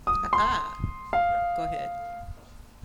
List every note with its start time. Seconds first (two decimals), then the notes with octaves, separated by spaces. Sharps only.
0.07 D#6
0.33 C6
1.13 F5